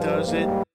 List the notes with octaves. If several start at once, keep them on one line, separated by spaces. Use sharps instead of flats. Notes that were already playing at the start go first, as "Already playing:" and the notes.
Already playing: G2 F3
G#2 G3 A#3